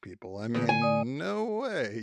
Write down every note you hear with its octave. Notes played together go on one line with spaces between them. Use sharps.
E2 D3
G#5
D5 D#6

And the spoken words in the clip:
people? I mean, no way.